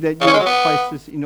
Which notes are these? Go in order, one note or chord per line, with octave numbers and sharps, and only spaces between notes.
C#3
C#4
G#3
F#3
B3